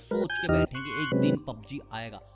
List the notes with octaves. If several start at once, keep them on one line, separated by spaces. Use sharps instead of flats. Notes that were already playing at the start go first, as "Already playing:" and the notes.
G#3 A#4 B4
G#5 G6
E2 E3 D#4 G4 D#5 F6
C6 C#6 F#6
C3 F#3 G#3 C4 C#4 B4